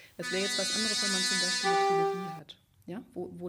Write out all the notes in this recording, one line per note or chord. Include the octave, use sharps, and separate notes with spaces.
B3
G4